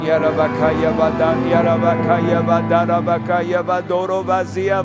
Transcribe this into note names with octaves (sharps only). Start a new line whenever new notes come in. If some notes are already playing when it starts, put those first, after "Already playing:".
Already playing: A1 E3 B3
G2
B3
E2
A3
B2
C4
A2
B3
E3
A2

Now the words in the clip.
yara bakaya badanya la bakaya badara bakaya badoro bazia